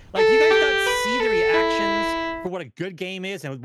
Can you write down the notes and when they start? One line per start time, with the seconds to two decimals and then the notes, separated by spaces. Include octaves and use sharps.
0.16 A4
0.51 G4
0.86 B4
1.20 A4
1.54 E4